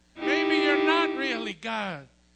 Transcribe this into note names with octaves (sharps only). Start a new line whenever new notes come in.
D#4 E4 G4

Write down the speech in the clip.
Maybe you're not really God.